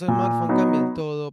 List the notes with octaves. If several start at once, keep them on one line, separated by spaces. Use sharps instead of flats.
A#2
F#3 B3 D#4